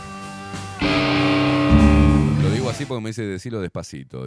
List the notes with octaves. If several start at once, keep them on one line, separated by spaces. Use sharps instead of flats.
C#4 D4 G4 C#5
D2 G#2